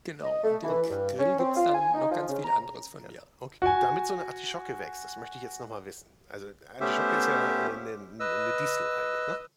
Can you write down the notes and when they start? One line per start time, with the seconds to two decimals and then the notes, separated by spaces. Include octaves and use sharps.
0.24 D#5
0.44 A3
0.64 E3
0.90 G2
1.19 C#4
1.39 C4
1.56 F4
1.75 G#5
1.94 D#4
2.11 F3
2.29 C#3
2.45 A#5
3.62 F#4 G#5
6.80 A3 B3 C#4 G4 C5 E5
8.20 B4 D#5 E6